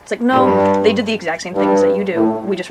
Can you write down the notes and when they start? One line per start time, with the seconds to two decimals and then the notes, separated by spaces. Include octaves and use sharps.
0.34 G2
1.54 G2
2.14 A2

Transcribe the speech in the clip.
it's like no Mhm. they did the exact same things that you do we just